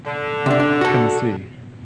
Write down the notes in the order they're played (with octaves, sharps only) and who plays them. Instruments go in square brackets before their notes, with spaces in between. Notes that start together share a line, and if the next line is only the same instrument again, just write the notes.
[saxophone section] D3
[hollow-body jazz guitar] C3 D4
D4
F#4 A4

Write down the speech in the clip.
Come and see.